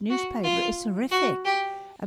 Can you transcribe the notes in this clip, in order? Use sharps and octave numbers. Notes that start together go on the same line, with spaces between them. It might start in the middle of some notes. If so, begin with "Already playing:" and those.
F#4
F4
F#4
G4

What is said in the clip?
newspaper? It's horrific. I